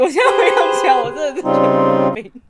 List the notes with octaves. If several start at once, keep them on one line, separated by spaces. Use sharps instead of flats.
G4 G#4 B4 C5
C#3 G3 C4 D#4 F4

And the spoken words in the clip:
我现在回想起来，我真的是觉得我有病。